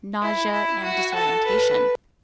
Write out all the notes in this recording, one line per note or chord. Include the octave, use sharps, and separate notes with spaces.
E4
E4
F#4
A4
B4